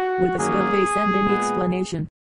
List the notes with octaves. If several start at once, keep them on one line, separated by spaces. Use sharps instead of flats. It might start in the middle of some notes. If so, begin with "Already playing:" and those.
Already playing: F#4
F#2 D#3 F#3 A#3 G#4
A#2 G#3 B3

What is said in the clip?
With this bill they send an explanation,